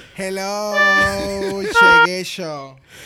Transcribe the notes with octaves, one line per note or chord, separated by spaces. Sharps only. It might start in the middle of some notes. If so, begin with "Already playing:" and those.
D5
A#4